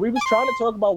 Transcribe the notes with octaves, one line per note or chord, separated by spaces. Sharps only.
G#5
D6
C6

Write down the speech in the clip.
we was trying to talk about